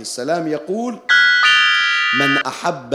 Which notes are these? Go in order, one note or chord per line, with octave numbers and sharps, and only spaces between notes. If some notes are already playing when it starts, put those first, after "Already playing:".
F6 F#6 G#6 B6
D#6 A6 D7 F7 G7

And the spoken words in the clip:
السلام يقول من أحب